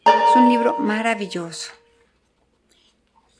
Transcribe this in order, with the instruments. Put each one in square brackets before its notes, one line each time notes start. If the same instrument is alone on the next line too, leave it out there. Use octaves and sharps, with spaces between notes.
[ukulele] A#4 D5 A#5